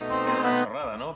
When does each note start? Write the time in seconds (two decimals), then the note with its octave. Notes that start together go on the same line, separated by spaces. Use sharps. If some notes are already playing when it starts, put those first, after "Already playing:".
Already playing: B2 A3 D#4
0.10 C4
0.27 C4
0.43 B3